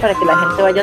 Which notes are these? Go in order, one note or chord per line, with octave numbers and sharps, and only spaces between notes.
D#4 C6
G#4 C5 F6
D#4 D#6
G#4 C5